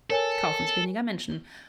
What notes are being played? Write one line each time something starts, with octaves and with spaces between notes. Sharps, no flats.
A4 A#4 C#5 G#5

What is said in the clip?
kaufen es weniger Menschen.